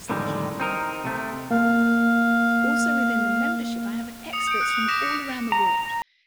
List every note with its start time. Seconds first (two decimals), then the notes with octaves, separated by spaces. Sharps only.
0.10 F2 A2 D3 D#3 G3 G#3
0.60 C4 D#4 A#4
1.05 C3 A3
1.51 A#3 F5
4.33 D#6 C#7 F7
4.47 G6 D7
4.61 F#6 C#7
4.74 D#6
4.88 D6 A#6 B6 E7 F7
5.03 C#7
5.52 A#5